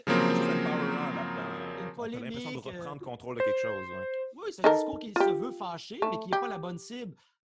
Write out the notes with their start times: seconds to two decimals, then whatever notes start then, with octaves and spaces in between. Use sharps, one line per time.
0.07 C#3 F3 F#3 A#3 C4
3.40 C5
4.64 D#4 A4 A#4
5.16 F4 G4
6.02 A3
6.33 G4